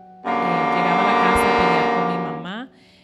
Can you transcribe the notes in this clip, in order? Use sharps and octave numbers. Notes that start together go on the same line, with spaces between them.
F#2 D3 G3 A#3